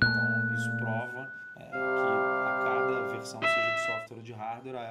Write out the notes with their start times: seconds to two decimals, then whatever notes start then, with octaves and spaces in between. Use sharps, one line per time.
0.02 A#2 A3 F#6
1.73 C3 G3 G4 F5
3.42 E5